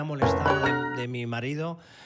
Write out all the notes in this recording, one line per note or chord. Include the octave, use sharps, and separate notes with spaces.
F1 E3 A#3 C#4
G4 C#5 D#5 B5 F#6
D3 A#5 F6 A#6